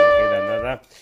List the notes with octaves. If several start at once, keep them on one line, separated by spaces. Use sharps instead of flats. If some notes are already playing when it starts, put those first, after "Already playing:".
Already playing: D5